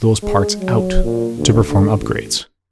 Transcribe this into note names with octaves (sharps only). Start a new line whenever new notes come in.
G#3
F#3
A#2
D2
D3
A1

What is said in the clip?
those parts out to perform upgrades.